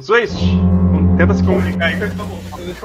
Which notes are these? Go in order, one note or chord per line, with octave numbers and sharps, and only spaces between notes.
F#1 F2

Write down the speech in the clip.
Zwist. Tenta se comunicar aí. Então, Deixa